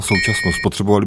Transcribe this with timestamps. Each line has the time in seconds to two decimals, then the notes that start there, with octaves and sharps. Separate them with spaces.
0.08 C#7
0.12 D7
0.15 A#6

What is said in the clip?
současnost? Potřebovali